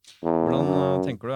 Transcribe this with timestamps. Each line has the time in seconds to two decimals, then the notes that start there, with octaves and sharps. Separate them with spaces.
0.23 E2
0.65 F#2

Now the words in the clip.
Hvordan uh, tenker du?